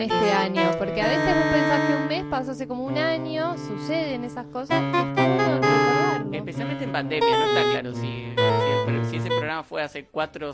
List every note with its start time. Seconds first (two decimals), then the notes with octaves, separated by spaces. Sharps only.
0.10 F3 A4
0.23 G#4
0.37 A4
0.57 E3 E4
1.02 D3 D#4
2.87 C3
3.33 D3
4.70 C#3 E4
4.93 F4
5.16 C3 G4
5.39 G#4
5.63 D3 G#4
6.55 C#3
7.00 C3
7.21 A#4
7.33 A4
7.46 B2 G#4
7.92 A#2
8.38 A2 B4
8.50 A#4
8.61 B4
8.84 A#2
9.30 B4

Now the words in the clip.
este año, porque a veces vos pensás que un mes pasó hace como un año, suceden esas cosas y está bueno recordarlo. Especialmente en pandemia, no está claro si, si, el, si ese programa fue hace cuatro